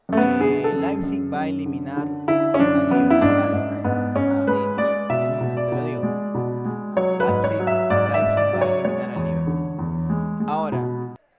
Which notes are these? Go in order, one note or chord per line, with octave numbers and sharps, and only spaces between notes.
F#2 A3
B3
D3 G#4
A4
F#2
F#2
F#2
D3
D3
D3 E4
C#4
F#2 D4
F#2 B3
E4
G#2 D4
G#2
G#2 B3
G#2 C#4
G#3 B4
G#3 D5
B2 E5
B2
D5
B2
G#3
B2
G#3
F#3 C#5
B4
G#2
C#5
F#3
E5
G#2 D5
D5
E5
G#2
D5
F#3
C#5
G#3 C#5
E2
D3
E2
G#3
G#3
B2